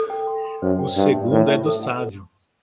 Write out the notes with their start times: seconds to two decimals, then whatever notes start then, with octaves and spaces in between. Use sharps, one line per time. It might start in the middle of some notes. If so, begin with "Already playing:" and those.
Already playing: A4
0.10 G5
0.27 C6
0.45 C6
0.62 F#2 C5
0.79 G5
0.96 G2 B4
1.14 E5
1.31 A2 C5
1.48 E5
1.66 A4
1.83 F#5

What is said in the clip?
O segundo é do Sávio.